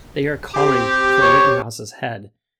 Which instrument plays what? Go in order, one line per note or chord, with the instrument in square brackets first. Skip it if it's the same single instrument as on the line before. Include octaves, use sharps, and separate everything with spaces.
[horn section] C4 G4
[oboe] C#5